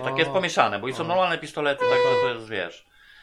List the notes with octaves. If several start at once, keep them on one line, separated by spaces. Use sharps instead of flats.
B4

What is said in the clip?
Takie jest pomieszane, bo i są No. normalne pistolety, No także tak. to jest, wiesz...